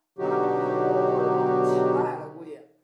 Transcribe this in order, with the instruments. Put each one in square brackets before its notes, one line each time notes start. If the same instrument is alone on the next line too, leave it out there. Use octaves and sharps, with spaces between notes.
[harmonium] B2 D3 F#3 D#4 F#4 G4